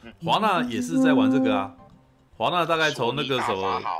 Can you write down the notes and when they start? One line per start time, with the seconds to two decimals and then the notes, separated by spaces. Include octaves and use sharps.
0.21 E3
0.39 G3
0.56 B3
0.75 B3
0.92 C4